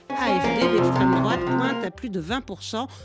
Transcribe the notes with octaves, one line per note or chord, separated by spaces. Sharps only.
C#4
C#4
A#3
F3
C2
C3
C2
F3
C3
A#3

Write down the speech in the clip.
AFD d'extrême droite pointe à plus de 20%